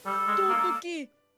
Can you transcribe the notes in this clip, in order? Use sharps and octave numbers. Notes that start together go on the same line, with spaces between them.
G3 A4
G#3
A#3